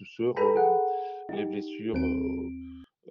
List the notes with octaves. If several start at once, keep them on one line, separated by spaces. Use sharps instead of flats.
A4 B4 G5 A#5 B5
G#4 F#5
D#4 G4
D#2 C4 D7